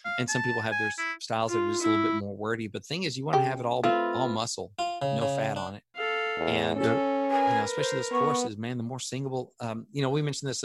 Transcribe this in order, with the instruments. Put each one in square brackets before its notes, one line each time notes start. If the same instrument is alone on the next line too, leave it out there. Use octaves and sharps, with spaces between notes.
[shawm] F5
A5
G#5
E4
[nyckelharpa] F4
E4
[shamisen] C#3 G4
[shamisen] A3 [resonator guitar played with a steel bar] C4 F4 B4
[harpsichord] F4
C#3
C#3
D4
[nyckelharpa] A4 F5
[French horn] E2
[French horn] C#4 [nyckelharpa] A4
[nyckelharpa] A#4 B4 [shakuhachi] G#5
[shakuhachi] C5
[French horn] B3 [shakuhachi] C#6